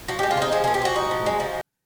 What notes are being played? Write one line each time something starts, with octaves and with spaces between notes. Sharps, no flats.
F3 F#4
G4
G#3
F4
C4 D#4
F3 G#4
G#4
F3
G4
C4 F#4
D#4
F3
G#3
F3